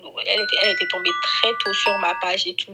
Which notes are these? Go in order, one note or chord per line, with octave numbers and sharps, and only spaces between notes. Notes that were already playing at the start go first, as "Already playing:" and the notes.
F#6
B6
D6
G#6
A#5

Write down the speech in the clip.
elle, était, elle était tombée très tôt sur ma page et tout.